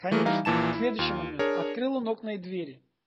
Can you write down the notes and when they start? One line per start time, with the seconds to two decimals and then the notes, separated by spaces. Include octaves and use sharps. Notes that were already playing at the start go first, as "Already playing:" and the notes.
0.11 E3 A3 A#3 G#4 A#4
0.25 E3 G3 D#4 F5 A#5
0.45 A#1 A#2 E3 A5 E7
0.74 E4
0.99 D#2 F4
1.39 D4 G#4 A#4 C#5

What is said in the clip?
Конечно. Следующий момент. Открыл он окна и двери.